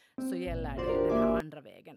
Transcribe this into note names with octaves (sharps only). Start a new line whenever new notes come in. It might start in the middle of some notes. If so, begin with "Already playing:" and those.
C4
G#1 A#2
E2 F4 F#4 C5 D5 C6
D4 G4 A#4
G1 A#3 E5 G#5 D6